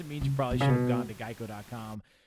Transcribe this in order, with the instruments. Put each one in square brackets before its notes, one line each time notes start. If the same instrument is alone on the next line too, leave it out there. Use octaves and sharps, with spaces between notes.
[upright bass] C#3
B2
C#3
B2